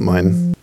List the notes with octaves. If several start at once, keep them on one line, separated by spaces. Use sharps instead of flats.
F3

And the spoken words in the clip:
mein